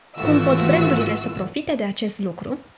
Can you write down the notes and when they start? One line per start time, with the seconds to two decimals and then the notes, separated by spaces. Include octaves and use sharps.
0.18 G#1 E3 A3 F4 F#4 E6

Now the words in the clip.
cum pot brandurile să profite de acest lucru